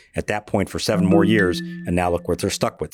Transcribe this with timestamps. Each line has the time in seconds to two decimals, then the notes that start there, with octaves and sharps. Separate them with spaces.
0.94 F3
1.11 E4
1.39 A6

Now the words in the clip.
at that point for seven more years, and now look what they're stuck with.